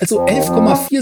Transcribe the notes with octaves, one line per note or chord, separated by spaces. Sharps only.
F2 F3
D#2 D#3
F2 F3
C#4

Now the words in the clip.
also 11,4